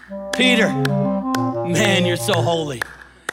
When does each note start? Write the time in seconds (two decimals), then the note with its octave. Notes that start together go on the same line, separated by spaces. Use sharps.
0.08 G3
0.24 C4
0.40 G3
0.56 C4
0.72 C#3
0.88 G3
1.04 C4
1.20 C4
1.36 A#2
1.52 A#2
1.67 A#2
1.84 F3
2.00 A#2
2.16 A#2
2.32 A#2
2.47 A#2